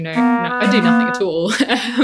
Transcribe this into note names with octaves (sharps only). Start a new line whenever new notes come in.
A#3 B3
B3
G3
G#3
A#3 B3